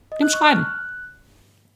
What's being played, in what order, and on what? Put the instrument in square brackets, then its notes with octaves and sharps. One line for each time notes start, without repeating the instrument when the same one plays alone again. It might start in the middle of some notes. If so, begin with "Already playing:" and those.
[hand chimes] D#5
F#6
C#6
F6
F#6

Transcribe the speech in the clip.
Dem Schreiben.